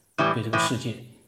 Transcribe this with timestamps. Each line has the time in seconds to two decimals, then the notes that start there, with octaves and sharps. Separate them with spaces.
0.18 A2 E3 G3
0.53 A2 E3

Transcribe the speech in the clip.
对这个世界